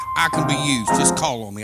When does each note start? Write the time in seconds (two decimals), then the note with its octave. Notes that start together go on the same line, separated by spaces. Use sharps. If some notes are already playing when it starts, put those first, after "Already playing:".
Already playing: C6
0.33 C3 D#3 A#3 D#4 G4
0.88 F3 G#3 C4 F4 A#5